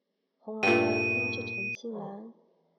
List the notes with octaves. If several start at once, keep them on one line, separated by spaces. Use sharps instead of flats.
G2 A#2 A3 G5 D#7